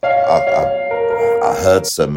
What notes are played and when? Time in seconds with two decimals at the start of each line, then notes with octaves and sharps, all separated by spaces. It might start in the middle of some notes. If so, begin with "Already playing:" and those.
0.03 C#5 F5
0.47 C#5 F5
0.91 A#4
1.10 A#4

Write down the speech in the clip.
I, I, I heard some.